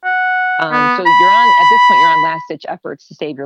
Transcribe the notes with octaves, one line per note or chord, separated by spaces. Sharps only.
F#5
B3
B5